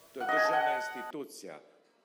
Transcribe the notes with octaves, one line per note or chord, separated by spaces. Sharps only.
F#5
D#5
G#5
A5
F#5